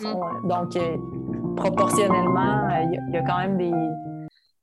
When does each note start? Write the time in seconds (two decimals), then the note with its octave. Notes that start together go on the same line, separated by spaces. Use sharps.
0.22 C6
0.30 A#2 C#6
0.47 A#2
0.55 D#6
0.63 F3
0.79 C2 C#6
0.95 F3
1.12 C2
1.28 A#1
1.44 F3
1.61 A#1
1.77 A#1 C#6
1.93 F3 C#6
2.09 A#1 C6
2.26 C3 C6
2.38 C#2 A#5
2.51 G#5
2.59 D#3 F5
2.74 C3 G5
2.92 C3
3.08 C#2
3.24 G1
3.40 A#3
3.56 A#3
3.72 D#3 F5
3.89 D#3
4.05 D#3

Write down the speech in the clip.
fond. Donc, proportionnellement, il y, a- il y a quand même des,